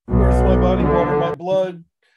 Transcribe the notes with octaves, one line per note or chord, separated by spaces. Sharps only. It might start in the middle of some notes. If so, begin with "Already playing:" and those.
B1
D3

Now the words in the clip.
Earth my body water my blood.